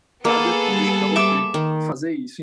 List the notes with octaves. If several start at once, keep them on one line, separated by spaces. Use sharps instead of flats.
A#3 B3 G#4 A4
G3
E5 D6
D#3